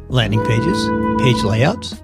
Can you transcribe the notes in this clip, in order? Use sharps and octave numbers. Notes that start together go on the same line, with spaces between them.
A1 G2
A2 B4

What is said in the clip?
landing pages, page layouts,